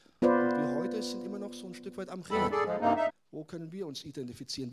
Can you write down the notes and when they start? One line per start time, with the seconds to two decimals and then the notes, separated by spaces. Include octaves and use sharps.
0.22 B3 F4 B4 C5 D5
2.31 E2 B2 G3 A4 B5
2.51 G#4 A4 D5
2.66 F3 G#3
2.81 G2 C3 A#3 D#4
2.97 D#4 E5